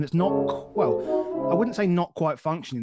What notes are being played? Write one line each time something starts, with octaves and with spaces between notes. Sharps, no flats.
F#2 C#3 G#3 A4 C#5
A2 G#3 C4 F#4 A4
D#4 F#4
C#3 G#3 C4 D#4 E4